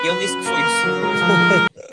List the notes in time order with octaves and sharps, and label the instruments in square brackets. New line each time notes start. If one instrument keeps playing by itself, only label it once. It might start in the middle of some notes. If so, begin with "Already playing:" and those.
Already playing: [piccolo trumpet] B4
[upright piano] F#3
C#4
[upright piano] A#3 [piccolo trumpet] A#4
[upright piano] A#3
F#3
[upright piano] G#3 [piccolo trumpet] A#4
[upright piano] F3
G#3